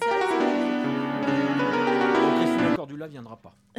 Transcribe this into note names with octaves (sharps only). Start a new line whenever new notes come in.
A#4
G4
F#4
E4
B3 D4
C#3
C#4
C#3 D4
B4
B3 A#4
G4
F#4
B3 E4
A#2 D4